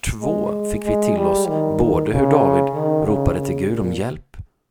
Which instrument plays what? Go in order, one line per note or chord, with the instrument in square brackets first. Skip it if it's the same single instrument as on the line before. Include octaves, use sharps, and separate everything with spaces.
[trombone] G#3
G#3
G3
D#3
C#3
D#3
C#3
C#3
A#2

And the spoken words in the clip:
2 fick vi till oss både hur David ropade till Gud om hjälp